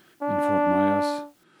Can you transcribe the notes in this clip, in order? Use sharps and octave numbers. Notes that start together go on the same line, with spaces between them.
D4